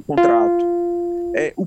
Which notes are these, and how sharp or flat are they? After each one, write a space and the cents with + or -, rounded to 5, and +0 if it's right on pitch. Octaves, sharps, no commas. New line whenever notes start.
F4 -10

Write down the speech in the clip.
contrato. É, o